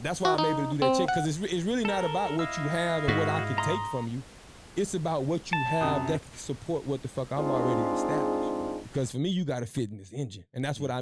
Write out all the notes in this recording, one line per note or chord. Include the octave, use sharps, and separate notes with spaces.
F#4
D#4
C4
F#5
A4 A#4
E4 D#5 F5 E6
G#2 F#4
A#5 C6 D#6
A5
C2 F#2 D#6
G#3 C4 D4 D#4 F4 G#4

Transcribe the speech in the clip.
that's why I'm able to do that check because it's it's really not about what you have and what I could take from you. It's about what you have that can support what the fuck I'm already established. Yeah. Because for me, you got to fit in this engine, and that's what I.